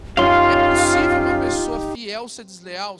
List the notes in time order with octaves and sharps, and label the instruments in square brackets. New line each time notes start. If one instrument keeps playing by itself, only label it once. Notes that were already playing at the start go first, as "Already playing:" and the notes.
[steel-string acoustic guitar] F#2 C#4 [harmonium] D#4 G4 [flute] F4 [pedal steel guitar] F5 C6